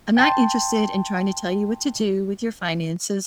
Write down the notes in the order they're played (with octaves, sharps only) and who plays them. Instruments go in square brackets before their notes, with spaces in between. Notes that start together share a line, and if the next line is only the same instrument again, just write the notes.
[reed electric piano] G5 A5 C6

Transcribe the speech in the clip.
I'm not interested in trying to tell you what to do with your finances.